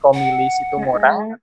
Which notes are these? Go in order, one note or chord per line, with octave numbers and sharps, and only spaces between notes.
F#5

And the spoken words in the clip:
Komili Situmorang, hmm.